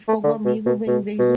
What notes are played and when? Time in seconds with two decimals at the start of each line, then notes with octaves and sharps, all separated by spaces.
0.08 A3
0.24 D3
0.45 B2
0.66 B2
0.87 B2
1.19 B2